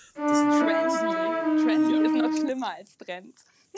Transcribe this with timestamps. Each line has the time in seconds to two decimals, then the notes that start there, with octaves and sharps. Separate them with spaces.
0.18 D4
0.61 E4
1.46 D#4